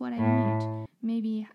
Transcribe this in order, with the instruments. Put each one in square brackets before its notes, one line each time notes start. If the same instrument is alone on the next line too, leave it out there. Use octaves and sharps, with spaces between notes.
[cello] A2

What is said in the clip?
what I need. Maybe